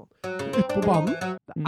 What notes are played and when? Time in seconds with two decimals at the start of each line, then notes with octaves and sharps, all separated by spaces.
0.24 F#3
0.39 C#3
0.53 C4
0.69 D4
0.82 G#3
0.94 D#4
1.07 E3
1.21 F#3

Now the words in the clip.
sånn. Men ute på banen, det Mm.